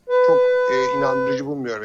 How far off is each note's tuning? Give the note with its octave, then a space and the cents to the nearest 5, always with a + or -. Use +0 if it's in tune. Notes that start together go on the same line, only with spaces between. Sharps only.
B4 +20